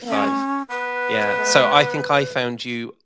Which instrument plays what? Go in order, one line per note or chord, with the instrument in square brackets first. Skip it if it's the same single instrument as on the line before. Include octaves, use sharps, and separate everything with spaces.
[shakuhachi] C#4
[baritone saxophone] B3 [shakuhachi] B4